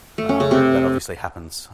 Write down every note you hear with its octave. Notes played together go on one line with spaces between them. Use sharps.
A3
C#4
C#3
C3